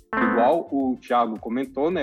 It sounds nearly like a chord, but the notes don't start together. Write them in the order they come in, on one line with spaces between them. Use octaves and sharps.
A3 C4 B3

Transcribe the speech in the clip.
igual o Thiago comentou, né?